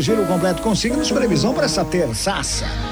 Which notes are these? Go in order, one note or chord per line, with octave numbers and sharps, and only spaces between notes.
C#4 E4
B3 D#4
G#3 B3
E3 G#3
D#3
D#3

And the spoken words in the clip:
giro completo com signos previsão para essa terçaça.